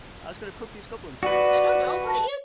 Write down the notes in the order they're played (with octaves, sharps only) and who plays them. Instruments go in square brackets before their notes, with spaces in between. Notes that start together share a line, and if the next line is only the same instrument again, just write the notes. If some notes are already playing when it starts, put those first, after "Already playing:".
[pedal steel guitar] F#4 B4 [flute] D5
[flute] A5